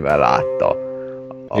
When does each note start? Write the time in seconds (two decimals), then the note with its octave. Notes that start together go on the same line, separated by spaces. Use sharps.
0.09 C3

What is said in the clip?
mert látta a,